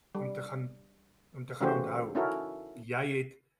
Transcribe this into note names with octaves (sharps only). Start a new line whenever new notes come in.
G3
C#3 E3 A3 F#4 G4 C5
C#4 D#4 E4 F#4 A4 A#4